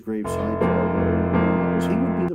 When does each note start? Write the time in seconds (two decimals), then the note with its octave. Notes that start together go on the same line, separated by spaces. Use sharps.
0.24 F1
0.61 F2 F3 A#3
0.97 F1
1.33 F2 F3 A#3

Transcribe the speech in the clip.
gravesite uh, there in Indianapolis. He would be the